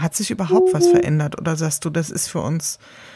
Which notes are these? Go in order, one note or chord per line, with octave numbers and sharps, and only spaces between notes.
F#4
F4